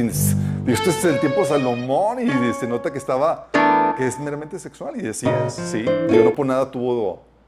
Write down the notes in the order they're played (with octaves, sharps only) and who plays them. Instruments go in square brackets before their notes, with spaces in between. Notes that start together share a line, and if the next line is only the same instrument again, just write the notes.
[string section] G1
A4
C#5
D#5
[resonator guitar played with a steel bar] C#4 C#5
E3 A3 B3 D4 E4 A#4
[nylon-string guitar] A#2 C#3 F#4 D#5
F3
E3 D4 C5
C#4 F4 A4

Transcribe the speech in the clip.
Digo, esto es el tiempo de Salomón y se nota que estaba, que es meramente sexual. Y así es, sí. Digo, no por nada tuvo